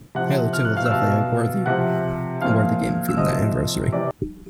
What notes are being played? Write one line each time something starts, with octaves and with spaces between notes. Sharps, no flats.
C3 F3 F#5 F#6
F6
F#6
F5 F6
E6
B2 F5 F6
C3 F3 F#5 F#6
A#2 F3 F5 F6
E6
C3 F3 D#5 D#6
C3 E3 D5 D6